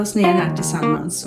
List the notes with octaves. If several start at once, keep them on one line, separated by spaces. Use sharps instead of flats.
F4
D#2
D#2
A#3